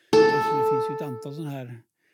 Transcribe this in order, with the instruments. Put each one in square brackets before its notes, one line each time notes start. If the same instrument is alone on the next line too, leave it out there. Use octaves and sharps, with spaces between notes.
[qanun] A4